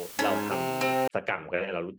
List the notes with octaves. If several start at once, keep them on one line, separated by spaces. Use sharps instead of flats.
G#2 C#4
C3
C4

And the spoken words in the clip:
เราทำ scrum กันเรา